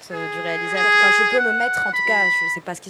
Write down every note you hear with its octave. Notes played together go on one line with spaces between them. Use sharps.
G#4
G#4
F#5
B5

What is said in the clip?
euh, du réalisateur. Enfin, je peux me mettre, en tout cas, je ne sais pas ce qui